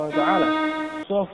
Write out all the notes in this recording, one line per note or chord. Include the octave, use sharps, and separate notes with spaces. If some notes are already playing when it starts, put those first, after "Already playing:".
D#4